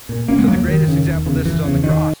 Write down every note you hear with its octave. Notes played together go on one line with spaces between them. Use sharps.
A#2
F#1 A#3 C#4
G#3 B3
B2 F#3 A#3
E2
F#1 D#3
F#2 C#3
E1
E2 C#3
F#1 E3
E2 C#3
E1 D#3